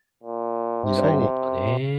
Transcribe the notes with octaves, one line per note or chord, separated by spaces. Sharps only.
A#2
C3